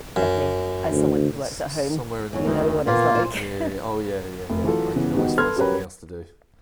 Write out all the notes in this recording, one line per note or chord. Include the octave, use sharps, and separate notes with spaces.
F#2
D2
E2 C#5
D2 A#3
A#2 A#3 B3 F4
A#2 C5
F1
E3 F#3 F4 A4
C#3 E3 B3
D#3 G3 B3 D#4 F#4
A4 B4 C6 F6 G#6
F#3 C#4 G4 A#4 B4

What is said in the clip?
definitely as someone who works at home, somewhere in the you middle. know what it's like. yeah, yeah, oh yeah, yeah, yeah. I can always find something else to do.